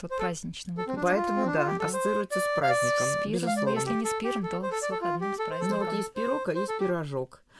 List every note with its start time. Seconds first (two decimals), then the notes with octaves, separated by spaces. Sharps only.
0.11 C5
0.19 A4
0.77 A4
0.88 C4
0.96 D4
1.06 D4
1.15 F4
1.36 C4
1.46 D4
1.57 F4
1.67 G4
1.80 A4
1.94 C5
2.32 D5
2.62 F5
2.69 D5
3.47 F5
3.57 D5
3.66 C5
3.76 A4
3.86 G4
4.05 A4
4.24 G4
4.43 A4
4.63 C5
4.72 A4
4.82 D5
4.91 A4
5.02 F4
5.21 G4
5.39 A4
5.50 C5
5.60 A4
5.71 C5
5.81 A4
6.16 C5
6.55 C5
6.68 A4
6.80 G4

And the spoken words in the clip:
вот празднично выглядит. Поэтому, да, да, ассоциируется с праздником, с, пиром, безусловно. Если не с пиром, то с выходным, с праздником. Ну вот есть пирог, а есть пирожок.